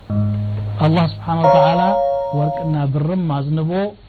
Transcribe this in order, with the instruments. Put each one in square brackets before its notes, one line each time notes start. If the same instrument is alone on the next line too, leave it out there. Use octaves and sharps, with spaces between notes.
[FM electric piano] G#2
C#5 F5 A#5